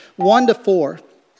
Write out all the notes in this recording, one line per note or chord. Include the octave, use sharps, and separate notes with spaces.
G5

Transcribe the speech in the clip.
1 to 4